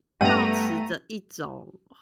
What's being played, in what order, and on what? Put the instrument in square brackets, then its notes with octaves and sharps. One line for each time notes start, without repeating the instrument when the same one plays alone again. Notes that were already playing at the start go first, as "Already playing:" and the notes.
[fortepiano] G2 [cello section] A3 [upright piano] B3 G4 F#5 [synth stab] A#5 D#7